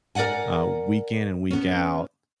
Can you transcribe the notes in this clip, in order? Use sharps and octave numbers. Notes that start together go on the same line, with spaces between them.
A#4 D5 E5 F#5 G#5
B3 C#4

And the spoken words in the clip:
uh, week in and week out